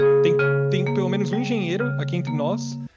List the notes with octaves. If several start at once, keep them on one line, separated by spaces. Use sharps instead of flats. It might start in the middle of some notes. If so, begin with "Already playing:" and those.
Already playing: C#3 A#3 G#4
C#3
A#3
G3
C#3
A#3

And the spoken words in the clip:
tem, tem pelo menos um engenheiro aqui entre nós,